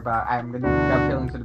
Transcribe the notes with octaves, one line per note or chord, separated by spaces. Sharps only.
D6
D2 B2 E3 D4 F#4